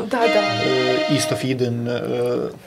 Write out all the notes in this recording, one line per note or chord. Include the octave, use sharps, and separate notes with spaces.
D#4 D#5 F5